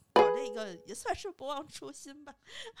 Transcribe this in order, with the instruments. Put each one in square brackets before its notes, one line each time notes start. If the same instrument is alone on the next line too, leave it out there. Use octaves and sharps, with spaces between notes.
[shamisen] G#4 B4